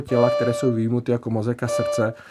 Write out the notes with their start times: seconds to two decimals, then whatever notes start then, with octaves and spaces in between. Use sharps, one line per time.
0.11 D5
1.68 D5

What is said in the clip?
těla, které jsou výjimuty jako mozek a srdce,